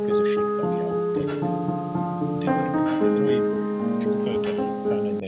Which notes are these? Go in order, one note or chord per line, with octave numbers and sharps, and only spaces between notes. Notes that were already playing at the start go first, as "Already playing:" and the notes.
Already playing: G#3 G#4
G#4
G#4
F3
G#4
D3
F3
F3
F3
D3
C4
D#4
G#3
G#3
G#3
A#2
G#3
G#3
C4
G#3